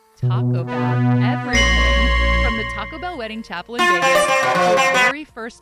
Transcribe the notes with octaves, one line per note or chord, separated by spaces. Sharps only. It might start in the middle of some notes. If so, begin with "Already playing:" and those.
B2
B3
A#1 C#5 C6 A#6 C7 F#7
F4
C4
D5
C4
B2
F3
C4
B3